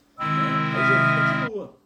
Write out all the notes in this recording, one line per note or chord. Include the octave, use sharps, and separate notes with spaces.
C3 D#3 G#3 C4 E4 E6
E5 D#6 F6